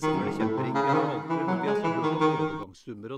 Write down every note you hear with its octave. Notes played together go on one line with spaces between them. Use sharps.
D#3
F#2
G#2
A2
C3
C#3
C#3
D#3
E3
F#3
G#3
E3
D#3
D#3
D#3